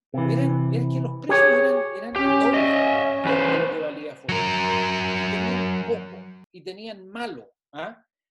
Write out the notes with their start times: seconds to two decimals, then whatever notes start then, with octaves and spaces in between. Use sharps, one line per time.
0.14 C3 E3
1.29 G4 G#4 C#5
2.16 C#4 G4
2.54 D#5 E5
3.25 E2 B4 C5
4.29 F#3 A#4